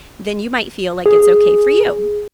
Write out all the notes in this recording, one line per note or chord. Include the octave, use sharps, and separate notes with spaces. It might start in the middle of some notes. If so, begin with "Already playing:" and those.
G#4